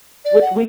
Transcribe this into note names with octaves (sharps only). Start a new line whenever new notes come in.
D5
F#5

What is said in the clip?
which we